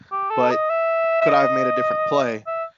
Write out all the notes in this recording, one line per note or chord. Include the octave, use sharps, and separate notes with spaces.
G4
A4
D#5
E5
E5
D#5
E5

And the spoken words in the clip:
But could I have made a different play?